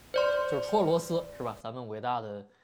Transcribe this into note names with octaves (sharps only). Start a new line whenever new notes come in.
C5 D5 C6